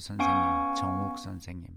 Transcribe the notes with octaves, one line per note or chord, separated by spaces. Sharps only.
B3 C#4 F5 G#5 C#6 D7